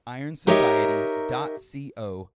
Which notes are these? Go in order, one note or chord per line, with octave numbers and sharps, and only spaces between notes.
D#4 G4 A#4 C#5 D#5 E5